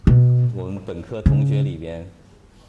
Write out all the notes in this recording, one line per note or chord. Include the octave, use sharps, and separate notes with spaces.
B2
C#3